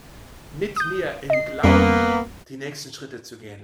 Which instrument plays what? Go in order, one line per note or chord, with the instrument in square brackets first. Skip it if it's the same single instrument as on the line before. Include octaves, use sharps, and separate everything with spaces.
[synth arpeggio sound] D#6 G6
D#5 C7
[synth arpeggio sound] F2 G3 C#4 [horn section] A#3 B3